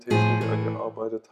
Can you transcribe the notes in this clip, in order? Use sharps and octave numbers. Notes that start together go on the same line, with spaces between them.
A2 F3 G#4
A2 E3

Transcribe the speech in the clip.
Technikern gearbeitet